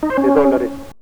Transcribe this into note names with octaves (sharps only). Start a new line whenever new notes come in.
D#4
C5
C#4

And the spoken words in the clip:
de dólares.